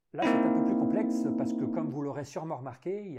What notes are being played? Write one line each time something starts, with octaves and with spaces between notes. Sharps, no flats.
A#3 C4 D#4 E4